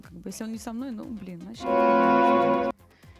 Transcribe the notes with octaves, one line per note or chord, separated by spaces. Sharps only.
A3 C4 F4 F#4 B4 C#5